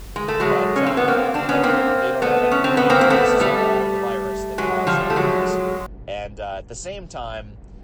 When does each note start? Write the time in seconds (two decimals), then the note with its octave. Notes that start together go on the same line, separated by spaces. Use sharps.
0.16 G#3
0.28 A3
0.40 F#3 G#3
0.76 C#4
0.86 C4
0.97 B3
1.08 A#3 C4
1.34 C4 D4
1.49 B3 C#4
1.63 A#3 C4
2.22 A3 B3
2.51 C#4
2.64 C4
2.77 B3
2.90 A#3 C4
3.01 A#3
3.10 A3 B3
3.40 G3 A3
4.58 F#3 G#3
4.87 F3 G3
5.10 A3
5.16 F#3 G#3